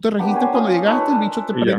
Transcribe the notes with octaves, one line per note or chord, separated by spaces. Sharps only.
A#3 B3 D4 G4
C5 C#5 G#5
C#4 F4 D#6
D#4 A4 B4 C#5
D4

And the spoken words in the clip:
te registres cuando llegaste, el bicho te Y ya.